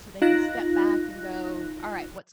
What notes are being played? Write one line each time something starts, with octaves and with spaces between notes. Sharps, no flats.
D#4 F4 F#6 A#6